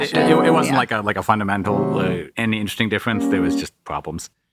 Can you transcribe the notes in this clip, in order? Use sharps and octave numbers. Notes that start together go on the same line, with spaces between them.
C#3 F#3 B3 D#4 G#4
C3 D#3 F#3 A3
G3 A#3 C#4